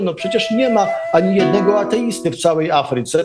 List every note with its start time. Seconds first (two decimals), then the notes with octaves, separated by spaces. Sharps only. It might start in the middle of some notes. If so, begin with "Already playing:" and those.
0.21 E5
1.39 B3 E4 F#4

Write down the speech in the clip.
No przecież nie ma ani jednego ateisty w całej Afryce.